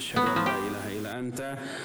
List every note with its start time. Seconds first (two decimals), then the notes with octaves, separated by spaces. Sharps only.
0.16 B3
0.26 F#3
0.36 F3
0.46 G4